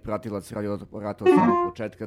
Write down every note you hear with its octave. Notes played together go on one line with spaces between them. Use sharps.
F#4
D4
F#3
A#3
F4